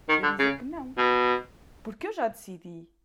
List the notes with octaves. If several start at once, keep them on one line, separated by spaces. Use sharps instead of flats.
D#3
D3
C#3
B2